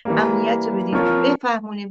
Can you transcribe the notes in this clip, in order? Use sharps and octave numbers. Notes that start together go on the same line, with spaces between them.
E3 G3 A#3
F3 C4 F4 A#4 C#5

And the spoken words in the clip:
امنیت رو بدیم. بفهمونیم